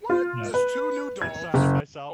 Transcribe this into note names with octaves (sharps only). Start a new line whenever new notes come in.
F4
B4
G#6
F#1